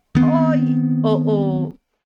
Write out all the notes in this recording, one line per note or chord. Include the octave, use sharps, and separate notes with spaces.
D#3 B3 C4